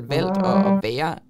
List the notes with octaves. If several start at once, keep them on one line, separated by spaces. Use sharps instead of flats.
C#3
F#3
G3
F#3
G3
G3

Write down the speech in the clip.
valgt at, at være